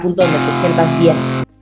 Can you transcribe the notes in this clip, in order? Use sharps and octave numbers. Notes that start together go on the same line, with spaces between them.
C3 F4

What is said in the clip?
punto donde te sientas bien.